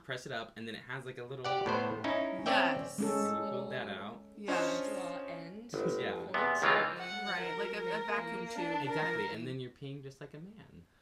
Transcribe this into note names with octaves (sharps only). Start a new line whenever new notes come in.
G4 D5 F#5
A2 B3 C5
C#4 D#4 E4
C4 C#4 D5 E5 G5
G#3 C#4 A4
C#4 D4 F4 C5 C#5 D#5
G1
E2 C3 B3
C#2 D#3 E3 G#3 C4 F4
F#5
A#4
A#4
A#3
D4
A#4